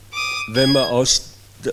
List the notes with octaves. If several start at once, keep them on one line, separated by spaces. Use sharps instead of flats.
D6 D#6
G#6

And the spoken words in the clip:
wenn man aus